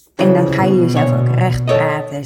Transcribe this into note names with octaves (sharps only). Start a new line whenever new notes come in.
C2 C#3 E3
B2
D2 A#2 C#5
A4 C#5 D#5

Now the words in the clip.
en dan ga je jezelf ook recht praten.